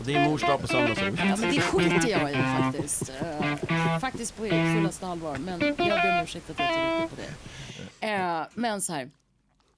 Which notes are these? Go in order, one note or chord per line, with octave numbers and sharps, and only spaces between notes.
F4
F4
E4
D4
E4
G3
F3
G3
F3
E3
F3
F3
F3
E3
D3
C3
D3
E3
E3
D4
F4
E4
F4
F4
E4